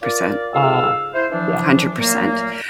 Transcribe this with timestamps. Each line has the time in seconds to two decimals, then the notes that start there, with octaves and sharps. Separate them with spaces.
0.03 F4 A#4 D5
0.54 G#2 C#3 A4 F5 E6
1.14 E4 C5
1.32 E3 F3 D4
1.99 A#2 F#3 A3 A#3